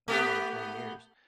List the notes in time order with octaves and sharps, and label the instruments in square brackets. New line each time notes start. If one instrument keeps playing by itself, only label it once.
[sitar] A3 B3 G4